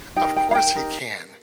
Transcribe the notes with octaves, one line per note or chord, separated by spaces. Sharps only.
D#4 G4 A#4 G5
G5
F5
G5
D#4 G4 A#4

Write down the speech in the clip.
Of course, He can.